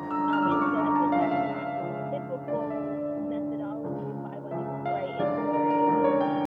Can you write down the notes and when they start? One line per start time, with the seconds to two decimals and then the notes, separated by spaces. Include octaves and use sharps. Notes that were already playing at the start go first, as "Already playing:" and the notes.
Already playing: G1 F2 D3 F3 A#5
0.11 E6
0.33 F6
0.42 G1 F2 D3 F3 E6
0.51 D6
0.61 C#6
0.78 A#5
0.96 A5
1.12 C#2 C#3 F3 F5
1.22 E5
1.31 F5
1.80 C#2 C#3 F3
2.48 E1 D2 D3 D5
2.70 E5
2.93 E5
3.16 E1 D2 D3
3.84 C#2 C#3 F3
4.51 C#2 C#3 F3 E5
4.86 F5
5.19 F1 E2 D3 D5
5.36 A#4
5.53 A#4
5.70 A#4
5.87 F1 E2 D3 A#4
6.04 C#5
6.21 G5